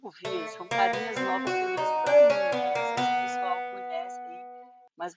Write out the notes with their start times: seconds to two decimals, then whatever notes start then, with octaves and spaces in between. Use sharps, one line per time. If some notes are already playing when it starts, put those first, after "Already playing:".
0.25 A3
0.71 A#3
0.93 B3
1.16 C4
1.47 F#4
1.77 D#4
2.06 D4
2.30 C#4
2.52 B3
2.75 A#3
2.97 B3